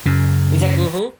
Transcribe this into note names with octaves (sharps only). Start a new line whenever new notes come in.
F#2 C#3